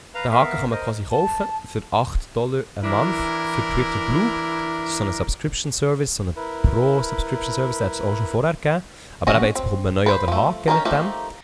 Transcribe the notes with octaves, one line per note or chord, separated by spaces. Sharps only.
B4 F5 A#5
B3 A#4 E5 F5
A#4 C5 D#5
A5
E3 D4 E4 A#4
E4 A#4 B4
C#4 F#4 D#5
C4
B4 C5
F3 A3
C#4 D#4 G#4 A#4
F3 A3 A#3 D#4 G4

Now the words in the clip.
den Haken kann man quasi kaufen für 8 Dollar a month für Twitter Blue. Das ist so ein Subscription Service, so ein Pro-Subscription Service, den hat es auch schon vorher gegeben. Aber Mhm. eben jetzt bekommt man neu oder Haken mit dem.